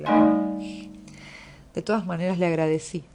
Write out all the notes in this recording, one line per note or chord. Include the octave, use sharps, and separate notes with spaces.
G3 A3 D#4 D#5 G#5 C6